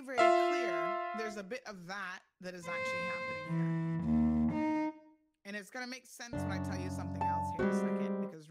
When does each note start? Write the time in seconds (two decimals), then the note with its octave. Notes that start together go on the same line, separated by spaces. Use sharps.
0.18 F4 E5 F5
2.67 C5
3.47 E3
4.04 D#2
4.53 D#4
6.33 F#2 C#3 D4
7.21 A5
7.59 G3 G#3 C4 F#4